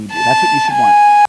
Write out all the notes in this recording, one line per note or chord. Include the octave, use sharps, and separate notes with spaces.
A5
G#5